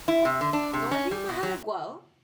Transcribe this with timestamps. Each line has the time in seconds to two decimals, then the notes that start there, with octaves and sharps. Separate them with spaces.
0.08 E4
0.25 C3
0.41 D3
0.53 D4
0.73 C3
0.91 C#4
1.11 G3
1.29 B2
1.43 F#3